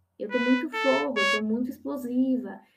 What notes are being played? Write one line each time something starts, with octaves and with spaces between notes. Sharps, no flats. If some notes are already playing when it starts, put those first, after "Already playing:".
B4
A4
C#5